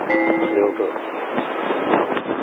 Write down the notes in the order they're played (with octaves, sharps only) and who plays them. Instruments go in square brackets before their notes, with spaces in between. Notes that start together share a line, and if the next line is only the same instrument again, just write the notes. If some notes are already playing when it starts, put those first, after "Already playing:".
[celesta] E4 C5 G#5 B6 C7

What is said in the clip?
ఏమిటో